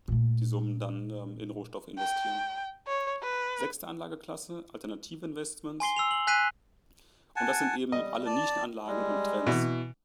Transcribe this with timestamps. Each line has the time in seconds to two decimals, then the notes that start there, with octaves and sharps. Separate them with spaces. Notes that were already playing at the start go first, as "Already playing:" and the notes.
0.08 A#2 A3
1.98 G5
2.87 C#5
3.22 B4
5.80 G#5 C6 C7 G7
5.96 E6 C7 F7
6.11 F#7
6.27 G#5 F#6 B6 C7 D#7
7.36 F#5 G#5 A5
7.92 G3 D#5
8.26 D5 A5
8.87 G3 G#3
9.47 B2 E3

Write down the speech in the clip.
die Summen dann ähm, in Rohstoffe investieren. Sechste Anlageklasse, alternative Investments. Und das sind eben alle Nischenanlagen und Trends.